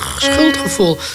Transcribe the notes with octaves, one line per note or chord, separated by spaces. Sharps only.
C#4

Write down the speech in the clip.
schuldgevoel,